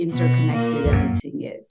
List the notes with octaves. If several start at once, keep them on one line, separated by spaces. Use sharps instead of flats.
B2 B3
A#2 A#3
E2
F#2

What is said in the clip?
interconnected everything is.